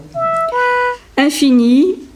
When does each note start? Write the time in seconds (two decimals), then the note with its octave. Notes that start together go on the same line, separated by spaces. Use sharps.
0.15 E5
0.52 B4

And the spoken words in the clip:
Infini,